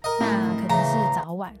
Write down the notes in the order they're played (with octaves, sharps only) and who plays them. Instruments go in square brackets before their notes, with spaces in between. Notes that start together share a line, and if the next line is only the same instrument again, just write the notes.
[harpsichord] A#4 D#5
[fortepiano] A2
[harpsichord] C#3 E3 [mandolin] A#5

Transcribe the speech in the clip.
那可能是早晚。